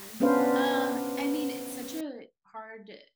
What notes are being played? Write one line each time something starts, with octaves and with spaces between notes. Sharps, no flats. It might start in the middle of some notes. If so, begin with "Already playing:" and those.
B3 C#4 D4 B4 C5 F5